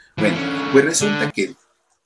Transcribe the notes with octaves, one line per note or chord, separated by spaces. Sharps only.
E3 F3
D3 C#4
D3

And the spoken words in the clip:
Bueno, pues resulta que